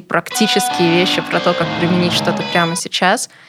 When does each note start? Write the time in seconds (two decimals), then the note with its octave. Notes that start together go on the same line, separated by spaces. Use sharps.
0.32 B4 F#5
0.71 B3 D4
1.33 C5 D5
1.62 D#2 A2
2.12 C#2
2.41 B4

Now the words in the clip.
практические вещи про то, как применить что-то прямо сейчас,